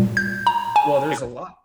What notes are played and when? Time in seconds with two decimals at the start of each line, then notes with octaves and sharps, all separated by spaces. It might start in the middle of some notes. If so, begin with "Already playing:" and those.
Already playing: A#2 G3
0.17 G6
0.47 A#5
0.76 G#5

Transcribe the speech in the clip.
Well there's a lot.